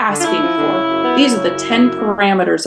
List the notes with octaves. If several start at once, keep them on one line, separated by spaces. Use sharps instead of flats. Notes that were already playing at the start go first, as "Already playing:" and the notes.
D3
F4
A3 E4
F3
D3
C#3
F#2
B3
F#3 E4
C#3
F#2
C#3
F#2
A#3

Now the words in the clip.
asking for these are the 10 parameters